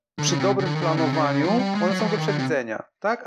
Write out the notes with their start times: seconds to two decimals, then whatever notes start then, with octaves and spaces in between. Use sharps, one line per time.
0.19 D3
0.29 C#3
0.40 C3
0.59 C#3
0.65 D3
0.75 D#3
0.81 D3
0.97 C3
1.13 C#3
1.43 F3
1.59 G3
1.75 G#3
1.90 F#3
1.99 F3
2.07 E3
2.18 D#3
2.28 D3
2.39 C3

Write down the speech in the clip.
przy dobrym planowaniu one są do przewidzenia, tak?